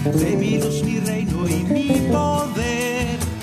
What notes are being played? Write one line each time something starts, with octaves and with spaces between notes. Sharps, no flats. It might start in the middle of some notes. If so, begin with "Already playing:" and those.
D3
D#3
F3
D2 C3 G3
D#3
D3
F3
D#3
D4
F2 C3 C4
A#3